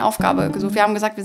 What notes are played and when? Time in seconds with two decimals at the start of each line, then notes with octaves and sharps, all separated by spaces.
0.20 F#3
0.30 C#4
0.40 D#3
0.50 D4
0.60 G#3